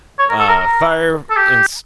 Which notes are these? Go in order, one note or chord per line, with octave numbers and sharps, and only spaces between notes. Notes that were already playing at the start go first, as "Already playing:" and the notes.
C#5
A#4
A4
A#4
A#4
A4
G4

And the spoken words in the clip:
uh, fire and